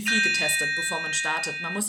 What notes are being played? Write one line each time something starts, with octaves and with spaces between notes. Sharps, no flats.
G6 A#6 D#7 F7